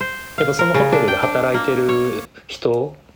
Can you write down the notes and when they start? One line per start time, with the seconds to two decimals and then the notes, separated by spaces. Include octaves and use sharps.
0.01 C5
0.38 F5
0.59 A#4
0.74 C#3
0.92 D4
1.08 G5
1.23 D4
1.54 A#3
1.89 C#5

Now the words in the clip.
やっぱそのホテルで働いてる人